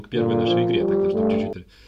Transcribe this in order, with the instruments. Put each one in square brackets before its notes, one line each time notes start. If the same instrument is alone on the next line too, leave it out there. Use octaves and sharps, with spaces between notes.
[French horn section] A#2 [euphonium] D3
[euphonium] F3
G3
[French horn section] G2 [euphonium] A3